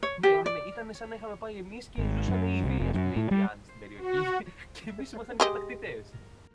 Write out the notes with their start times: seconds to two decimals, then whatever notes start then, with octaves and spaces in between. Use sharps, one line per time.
0.03 C#5
0.23 G4
0.46 D5
1.98 G#1
2.28 F#2
2.64 C2
2.80 F1
2.94 F#2
3.16 A2
3.31 G3
3.98 F#4
5.40 G#3 G4 D#5